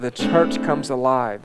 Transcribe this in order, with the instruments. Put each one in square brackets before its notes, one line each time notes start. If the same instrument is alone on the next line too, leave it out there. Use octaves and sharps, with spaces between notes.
[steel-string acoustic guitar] G#3 A3 C4 D4 E4